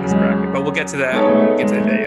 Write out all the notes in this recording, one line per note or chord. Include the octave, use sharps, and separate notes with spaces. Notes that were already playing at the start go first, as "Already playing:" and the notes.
Already playing: E2 C#3 F#3
G#3
G#3 B3 D#4 A4 C#5
A3
G#3
A3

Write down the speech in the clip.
this bracket. But we'll get to that when we get to the day